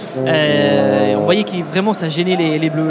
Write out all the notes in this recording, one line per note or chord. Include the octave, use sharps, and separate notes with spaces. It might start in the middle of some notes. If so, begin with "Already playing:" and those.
C3
G#2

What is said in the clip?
on voyait que vraiment ça gênait les, Bleus.